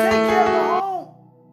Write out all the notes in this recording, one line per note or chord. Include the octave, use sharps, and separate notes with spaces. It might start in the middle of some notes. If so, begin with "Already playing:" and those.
Already playing: A3
A3
G#4
F#4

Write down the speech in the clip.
take care of the home.